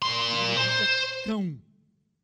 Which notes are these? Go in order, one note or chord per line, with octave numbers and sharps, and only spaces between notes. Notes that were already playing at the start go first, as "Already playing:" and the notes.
A#2 C6
C5